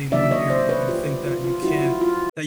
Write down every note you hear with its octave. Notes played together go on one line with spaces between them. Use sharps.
C3 D#3 F#3 A#3 D4 D5 E5
C#5 D#5
C5 D5
B4 C#5
F4 G4
F4
F4
F#3 A3 D4 E4 F#4
F4
F4